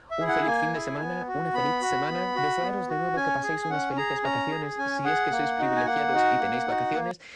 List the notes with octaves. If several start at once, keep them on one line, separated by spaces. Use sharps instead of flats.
E5
E4 G#4
F#5
A#3 G#5
E4 G#4
B3
F#4
B3 B5
F#4
B3
F#4
B3
F#4
C#4 G#5
G#4
G#5
C#4 F#5
G#4 A#5
C#4 A#5
G#4
C#4 G#5
G#4 F#5
A#3
D#4 F#4
G#5
A#3 F#5
D#4 F#4
A#3
D#4 F#4
A#3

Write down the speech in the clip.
un feliz fin de semana, una feliz semana. Desearos de nuevo que paséis unas felices vacaciones si es que sois privilegiados y tenéis vacaciones.